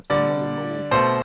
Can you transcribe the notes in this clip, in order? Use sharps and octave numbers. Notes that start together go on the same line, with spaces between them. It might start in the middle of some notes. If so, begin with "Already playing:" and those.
D3 G3 D5
B2 A3 C5